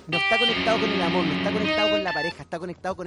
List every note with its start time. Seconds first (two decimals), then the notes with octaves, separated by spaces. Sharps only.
0.13 G4
0.49 F#2 F3
1.64 D#4
2.08 A5